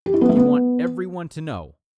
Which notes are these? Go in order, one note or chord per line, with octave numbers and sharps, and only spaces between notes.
G4
E4
B3
A3
B3